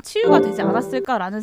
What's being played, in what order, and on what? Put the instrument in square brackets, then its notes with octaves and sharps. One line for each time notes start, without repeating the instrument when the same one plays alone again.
[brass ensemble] A2 F3 A#3 D4 [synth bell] G4
[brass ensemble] A2 E3 G3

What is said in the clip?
치유가 되지 않았을까라는